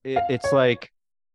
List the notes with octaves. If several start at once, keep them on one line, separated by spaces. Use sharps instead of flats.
F5
C#5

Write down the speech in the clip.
it, it's like